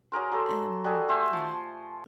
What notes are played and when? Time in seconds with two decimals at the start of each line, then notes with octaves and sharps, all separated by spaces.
0.12 F#3 G#4 A#4 C5
0.31 F#3 A4 C5
0.84 G3 F#4 G#4 A4
1.08 A3 C5 E5 G#5
1.33 F3